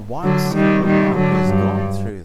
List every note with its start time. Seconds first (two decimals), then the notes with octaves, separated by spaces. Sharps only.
0.24 D3 F#3
0.55 D#3 G3
0.85 D#3 G3
1.15 D3 F#3
1.47 G2